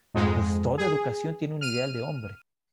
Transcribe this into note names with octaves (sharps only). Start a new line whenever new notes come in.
F2 G#2 G#3
G#4
F6 D#7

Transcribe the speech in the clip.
pues toda educación tiene un ideal de hombre.